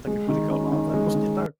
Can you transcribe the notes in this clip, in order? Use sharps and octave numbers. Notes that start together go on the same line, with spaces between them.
G#3
D#3
C#4
D#3
G#3
D#3